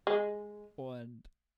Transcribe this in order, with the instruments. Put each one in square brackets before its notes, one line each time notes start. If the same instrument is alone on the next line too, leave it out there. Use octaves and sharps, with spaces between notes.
[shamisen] G#3